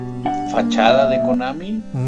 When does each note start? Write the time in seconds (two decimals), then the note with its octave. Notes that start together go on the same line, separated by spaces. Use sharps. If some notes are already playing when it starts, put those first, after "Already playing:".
Already playing: B2
0.25 D4 F#5
0.57 A#3
0.88 B2 E5
1.19 B2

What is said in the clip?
fachada de Konami,